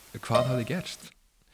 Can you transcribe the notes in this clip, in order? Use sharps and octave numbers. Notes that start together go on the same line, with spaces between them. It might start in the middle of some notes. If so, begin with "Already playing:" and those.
D#5 C6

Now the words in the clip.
hvað hafði gerst?